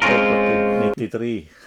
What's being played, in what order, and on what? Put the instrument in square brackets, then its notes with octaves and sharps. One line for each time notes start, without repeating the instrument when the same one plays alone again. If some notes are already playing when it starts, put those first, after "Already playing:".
[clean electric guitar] G#3 C4 C#4 F4 A#4